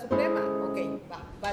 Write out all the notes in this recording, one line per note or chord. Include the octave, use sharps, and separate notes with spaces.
G#3 C#4 E4 G#4 A4 C5